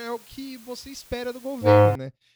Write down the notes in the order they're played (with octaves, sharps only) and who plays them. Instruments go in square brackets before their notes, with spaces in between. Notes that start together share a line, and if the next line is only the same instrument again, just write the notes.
[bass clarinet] G#2